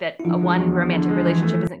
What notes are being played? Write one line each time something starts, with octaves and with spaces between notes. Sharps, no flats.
E4
D3 F3 F4
G#3
E2
E2
D3
G#3
E3
A3